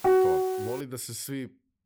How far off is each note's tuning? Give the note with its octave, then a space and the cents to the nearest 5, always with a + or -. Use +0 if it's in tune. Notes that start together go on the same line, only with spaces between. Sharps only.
F#4 +20